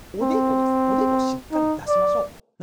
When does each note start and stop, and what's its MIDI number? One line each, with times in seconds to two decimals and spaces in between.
0.22 1.37 60
1.52 1.75 63
1.88 2.24 74